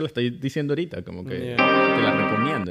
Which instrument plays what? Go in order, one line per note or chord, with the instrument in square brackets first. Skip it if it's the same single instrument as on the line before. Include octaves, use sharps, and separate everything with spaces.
[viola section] D#3 G3 [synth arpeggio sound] C4 C#4 [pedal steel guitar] G4 [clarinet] D#5